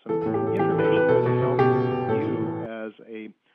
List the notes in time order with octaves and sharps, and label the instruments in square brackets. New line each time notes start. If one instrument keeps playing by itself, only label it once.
[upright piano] E3 A4
A4
A2
G4
A2 A4
E3 G4
A4
E3 B4
A4
E3 B4
B2 A4
B2
B2
B2 G4
B2
B2
A2 A4
E3
E3